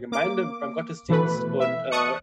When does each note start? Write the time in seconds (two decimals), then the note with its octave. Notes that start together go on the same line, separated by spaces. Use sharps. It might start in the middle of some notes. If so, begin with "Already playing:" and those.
0.12 A#3 D6
1.09 B2 E3 A3 B4
1.60 E5
1.91 A5 C#6 D#6 F#6 C#7